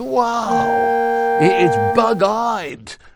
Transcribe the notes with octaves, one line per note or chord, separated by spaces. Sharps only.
A#3 G5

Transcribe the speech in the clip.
Wow! It's bug-eyed.